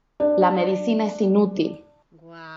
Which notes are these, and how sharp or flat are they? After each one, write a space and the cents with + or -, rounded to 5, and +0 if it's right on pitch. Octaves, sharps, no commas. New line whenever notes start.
D4 +10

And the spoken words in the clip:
la medicina es inútil.